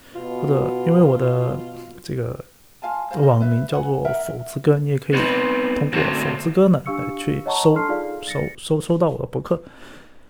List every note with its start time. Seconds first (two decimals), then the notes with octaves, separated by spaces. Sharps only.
0.16 B2 F4
2.82 F4 F5 G#5 A5
3.11 C5 F5 A5 A#5
3.23 D#5
3.40 B4 E5 F5
3.74 F#5 G#5
4.05 A#4 E5 F#5 A#5
5.13 B3 C4 D#4 B4
5.93 D3 A3 A#3 C4 D4 F#4
6.86 D4 G4 F5 C#6 E6 C#7
7.46 C#5 D#5 F#5 A5 A#5 C#6
7.74 D4 A4 A5 C6 F6 C7
7.89 D#4 F4 G#4 D5 F5
8.27 A6 A#6 C#7